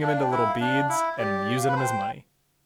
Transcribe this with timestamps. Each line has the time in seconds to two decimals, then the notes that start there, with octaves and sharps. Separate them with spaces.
0.02 D4 F5
0.21 G5
0.31 E4
0.41 G5
0.44 F5
0.61 D4
0.89 E4
1.18 G4 D5
1.37 D5
1.56 F5
1.68 B4
1.76 C5 G5 A5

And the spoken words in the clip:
them into little beads and using them as money.